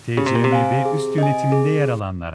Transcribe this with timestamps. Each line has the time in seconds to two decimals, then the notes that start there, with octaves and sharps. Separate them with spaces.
0.17 C#3 G4
0.26 C3
0.35 A#2
0.44 C3
0.51 C5 F5 G#5
0.85 G#4
1.18 D#5 G#5
1.52 G#4